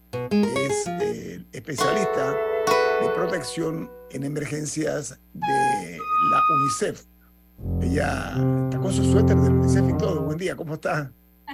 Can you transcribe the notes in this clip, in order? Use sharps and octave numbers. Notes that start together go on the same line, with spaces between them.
B2
G#3
A#4
C#5
G#4
F3
G#4
E2 F#4 A4 E5 C6
F#4 B4
G#5
D#6
F1
C3
F2 C3
D#3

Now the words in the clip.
Es eh, especialista de protección en emergencias de la UNICEF. Ella está con su suéter del UNICEF y todo. Buen día, ¿cómo está?